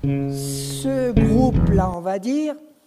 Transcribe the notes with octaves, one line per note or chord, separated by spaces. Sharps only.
C#3
G#1 C#3 A3
D1 B1 E2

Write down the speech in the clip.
ce groupe-là, on va dire,